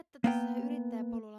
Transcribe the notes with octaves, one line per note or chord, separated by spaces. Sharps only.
A#3 B3 G5